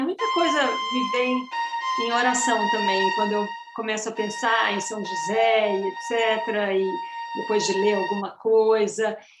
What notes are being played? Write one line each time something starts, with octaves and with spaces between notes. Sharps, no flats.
C6
C6
A#5
C6
A#5
A#5
A#5
G5
A#5
A#5
A#5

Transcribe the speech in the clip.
Muita coisa me vem em oração também, quando eu começo a pensar em São José e etc., e depois de ler alguma coisa.